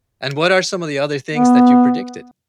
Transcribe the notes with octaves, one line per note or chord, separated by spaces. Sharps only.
B3